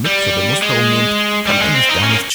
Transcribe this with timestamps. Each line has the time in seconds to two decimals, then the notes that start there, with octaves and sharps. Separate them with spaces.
0.06 G3
0.62 G#3
1.47 G3
1.60 G#3
1.75 C4
1.89 D#4
2.03 C#4
2.10 A#3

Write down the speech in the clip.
mit zur Bemusterung nehmt, kann eigentlich gar nichts